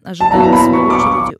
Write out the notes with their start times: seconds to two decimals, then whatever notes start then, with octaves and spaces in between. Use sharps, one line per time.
0.21 A5
0.31 A#2 F#3 B3 E4 A#5
0.43 A#5
0.53 B5
0.73 C#6
0.90 D6
0.95 C#6